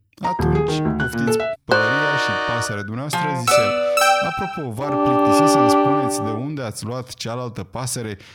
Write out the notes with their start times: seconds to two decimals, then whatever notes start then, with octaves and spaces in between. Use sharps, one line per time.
0.24 A#5
0.39 D#1
0.55 G#4
0.68 D#3
0.85 D2
1.00 F#6
1.13 A#2
1.27 A4
1.40 E5
1.72 D#4 F#4 A#4 C5 D5 F#6
3.13 F3
3.47 B3 D5 E6
3.97 G5 E6
4.83 D4 G4